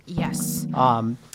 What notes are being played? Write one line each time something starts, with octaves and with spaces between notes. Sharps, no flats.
D#3 F#3 A#3 B3